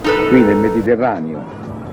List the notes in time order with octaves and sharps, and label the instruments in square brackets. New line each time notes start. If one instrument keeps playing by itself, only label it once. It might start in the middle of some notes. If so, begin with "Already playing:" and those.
[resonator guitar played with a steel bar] D#4 A4 B4